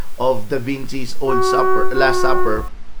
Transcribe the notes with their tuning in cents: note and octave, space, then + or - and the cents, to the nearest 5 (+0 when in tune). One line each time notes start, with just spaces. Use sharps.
F#4 +25
F#4 -25